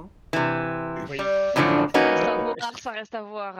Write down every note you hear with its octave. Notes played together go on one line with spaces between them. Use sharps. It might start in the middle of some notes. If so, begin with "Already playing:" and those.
C3 E3
G3
F#2 A2 D3 F3 D4
A#3 C#4 D#4 F#4 B4